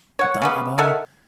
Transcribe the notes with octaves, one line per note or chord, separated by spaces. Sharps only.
C#5 F#5
C#3 G3 B3
D#3 A4 E5 F#5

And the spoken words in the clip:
Dann aber